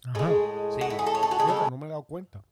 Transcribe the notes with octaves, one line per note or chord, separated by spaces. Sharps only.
A2 G#3 G#4
F#4
E4
G#4
A4
C#5
A4
F#4
G#4
C#3 G#3 A4